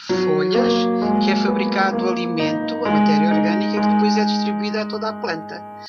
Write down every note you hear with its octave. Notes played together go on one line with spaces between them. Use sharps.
F#3
A#3
G#3
B3
A#3
D#4
G#3
D#4
G#3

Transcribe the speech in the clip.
folhas que é fabricado o alimento, a matéria orgânica, que depois é distribuída a toda a planta.